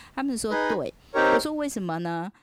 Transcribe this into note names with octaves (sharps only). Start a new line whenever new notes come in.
D#4 G#4 B4 D#5
C4 D#4 G4 A#4 C#5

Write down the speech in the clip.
他们说对，我说为什么呢？